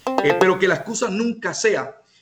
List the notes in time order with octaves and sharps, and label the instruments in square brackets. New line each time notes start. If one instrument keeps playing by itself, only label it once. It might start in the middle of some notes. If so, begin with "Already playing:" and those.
[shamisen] C4
G3
F3
F#3